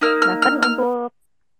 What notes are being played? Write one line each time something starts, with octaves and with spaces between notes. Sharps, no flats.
A#3 D#4 F6
F6
F6
F6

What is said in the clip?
Bahkan untuk